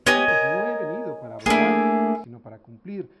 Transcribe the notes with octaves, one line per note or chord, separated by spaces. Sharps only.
B3 G4 C#5 D#5 G#5
A#4
A3 A#3 D4 E4 G#4